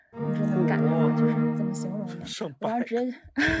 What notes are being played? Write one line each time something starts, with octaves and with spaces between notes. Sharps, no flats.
D#3 A#3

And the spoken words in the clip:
你知道那种感觉吗？就是怎么形容呢？上我当时直接